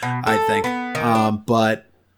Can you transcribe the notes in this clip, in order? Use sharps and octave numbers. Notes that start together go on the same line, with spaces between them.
B2
A4
B3
D#3
D4